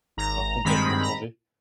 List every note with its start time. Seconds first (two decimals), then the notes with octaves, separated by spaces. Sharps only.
0.17 G#1 A#5
0.65 G2 D#3 G#3 C4 B5
1.02 A#5